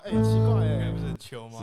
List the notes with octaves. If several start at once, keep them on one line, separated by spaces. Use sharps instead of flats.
A1 A2 A3